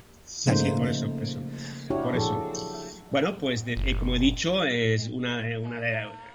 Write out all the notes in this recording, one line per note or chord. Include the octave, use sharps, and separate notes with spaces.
C#3 F3 A3 A#3 D#4 C5
D4 E4 F#4 G4 C#5
F3 G#4 A4
F#1